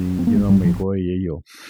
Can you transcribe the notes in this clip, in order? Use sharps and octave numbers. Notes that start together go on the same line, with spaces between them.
C4
A#3
G#1 G#2 G#3
G3
F3